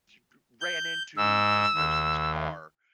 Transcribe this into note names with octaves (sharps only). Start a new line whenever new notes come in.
G6
G#2 E6
D#2